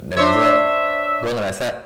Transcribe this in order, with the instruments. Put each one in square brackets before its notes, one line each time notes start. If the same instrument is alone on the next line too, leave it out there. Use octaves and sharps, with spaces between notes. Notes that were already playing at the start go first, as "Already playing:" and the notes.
[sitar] D4 C5 C#5 [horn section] E5